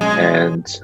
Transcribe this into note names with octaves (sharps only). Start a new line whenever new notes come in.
B2 F#3 G#3 C#4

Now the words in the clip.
and